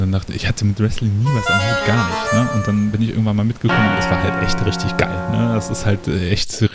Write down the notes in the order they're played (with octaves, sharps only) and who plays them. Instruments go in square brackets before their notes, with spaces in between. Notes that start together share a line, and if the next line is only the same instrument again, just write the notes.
[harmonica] B4
F5
C#4
G#3
A#3
A3
D5
[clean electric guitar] F3 C#4 F#4 A#4